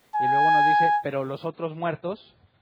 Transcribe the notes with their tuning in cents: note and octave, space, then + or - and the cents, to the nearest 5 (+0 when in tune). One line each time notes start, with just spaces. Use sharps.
G#5 +0